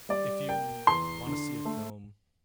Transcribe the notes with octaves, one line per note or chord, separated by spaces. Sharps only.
G3 D5
A#3 G5
E2 C6
D3
A3